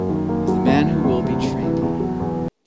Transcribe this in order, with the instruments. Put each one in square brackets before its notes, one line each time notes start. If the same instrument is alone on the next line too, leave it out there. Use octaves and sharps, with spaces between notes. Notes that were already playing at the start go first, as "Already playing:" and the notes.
Already playing: [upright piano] F#2 F#3 A#3
D#3
A#3
F#3
D2
E3
D2
C3
D2
E3
E2
F#3
E2